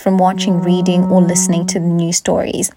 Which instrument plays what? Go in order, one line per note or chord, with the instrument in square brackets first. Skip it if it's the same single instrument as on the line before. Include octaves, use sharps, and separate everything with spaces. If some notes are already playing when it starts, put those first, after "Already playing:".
[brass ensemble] F#3